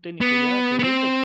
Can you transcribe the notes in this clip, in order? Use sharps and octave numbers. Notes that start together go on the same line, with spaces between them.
B3
B3
C4